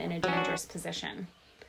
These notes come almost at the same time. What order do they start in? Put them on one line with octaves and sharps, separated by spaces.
F#3 C#4 D4 F#4